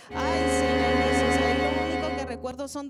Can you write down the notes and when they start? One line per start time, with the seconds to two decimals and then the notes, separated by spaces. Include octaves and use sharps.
0.12 D#2 C4 C#4 G#4 C5 F#5